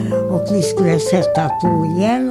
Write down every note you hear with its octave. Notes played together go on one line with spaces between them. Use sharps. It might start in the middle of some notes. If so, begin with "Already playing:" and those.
Already playing: A2 E3 G3
C5
D5
D5
A4
G4
A4
C5
D5
G5
A5
A2 E3 G3 A5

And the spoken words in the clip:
Och vi skulle sätta på igen